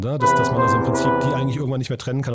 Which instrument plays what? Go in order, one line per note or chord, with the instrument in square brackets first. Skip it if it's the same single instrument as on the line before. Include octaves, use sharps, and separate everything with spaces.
[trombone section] E2 C3 E3 B4
C5
B4